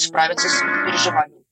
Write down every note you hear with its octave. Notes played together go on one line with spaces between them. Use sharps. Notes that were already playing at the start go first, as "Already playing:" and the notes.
Already playing: E3
A#3
F3 C#4
D4
C#4
G#3
D4
A#2